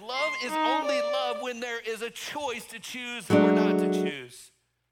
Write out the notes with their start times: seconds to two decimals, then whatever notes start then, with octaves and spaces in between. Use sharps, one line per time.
0.15 C6
0.50 D#4
0.85 D5
3.30 F#3 G#3 A3 D4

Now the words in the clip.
Love is only love when there is a choice to choose or not to choose.